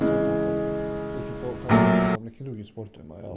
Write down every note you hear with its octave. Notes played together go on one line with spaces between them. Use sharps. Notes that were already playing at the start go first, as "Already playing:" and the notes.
C#3 E3 G#3
A#1 A#2 F#3 A3